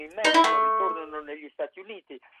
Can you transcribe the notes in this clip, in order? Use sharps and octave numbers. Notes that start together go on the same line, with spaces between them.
D#4
E4
A3